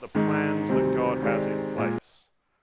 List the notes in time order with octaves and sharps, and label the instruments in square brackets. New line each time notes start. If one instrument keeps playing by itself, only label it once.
[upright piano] G#2 D#3 G#3
D2 C3 D#3 G3 C4
D#3 G#3 C4 G4 D5
A#2 G#3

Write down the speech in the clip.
the plans that God has in place.